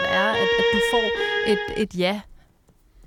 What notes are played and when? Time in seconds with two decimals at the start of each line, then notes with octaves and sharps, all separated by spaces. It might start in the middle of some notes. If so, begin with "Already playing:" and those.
Already playing: C#5
0.34 A#4
1.17 G#4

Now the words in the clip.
der er, at, at du får et, et ja